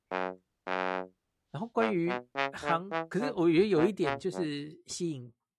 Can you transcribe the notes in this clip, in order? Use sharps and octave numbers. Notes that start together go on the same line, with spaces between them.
F#2
F#2
A2
B2
C#3
D3
E3
D3
B2
C#3
F#2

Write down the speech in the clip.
然后关于航，可是我觉得有一点就是吸引。